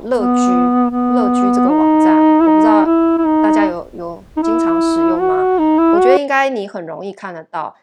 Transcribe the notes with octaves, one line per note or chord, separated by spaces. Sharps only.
B3
B3
D#4
E4
D#4
E4
E4
D#4
D#4
E4
F#4
D#4
E4
F#4